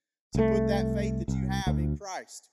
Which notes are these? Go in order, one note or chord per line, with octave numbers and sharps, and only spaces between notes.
C2 A3
C2
D2